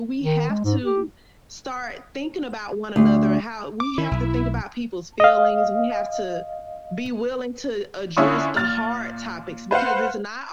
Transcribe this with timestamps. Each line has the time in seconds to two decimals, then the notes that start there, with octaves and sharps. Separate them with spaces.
0.24 D#3
0.50 G#3
0.65 G#2
0.84 G4
2.96 D2
3.80 D6
3.98 D#3 E4
4.11 B1
5.20 D#5 F5
8.17 D3 C#4 E4 F4 C#6 D#6
8.56 A#2 F6 A6
9.71 B4 C5 F5 F#5